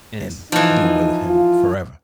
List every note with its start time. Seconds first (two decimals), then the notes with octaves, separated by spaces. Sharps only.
0.52 E3 F3 D#4
1.29 F4